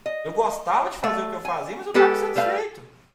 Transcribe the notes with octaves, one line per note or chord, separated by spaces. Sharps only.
D#5
A3
G#5
G#3 B3 G4 A4 B4
G3 A3 B4 F5